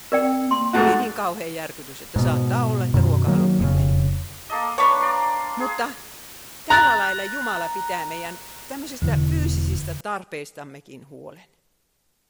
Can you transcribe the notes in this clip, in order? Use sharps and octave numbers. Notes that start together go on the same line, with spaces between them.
C4 A#4 D5 G5
A#3 C6
G#2 A3 F#4
G#2 B2
F#2 B2 D#3
D#3 F#3 A#3
E1 F2 C#3
A#3 A4 D#5
D4 B4 C#5
D5 A#5 C6
G#4
A#5 F#6 A6
E1 E2 D3 E3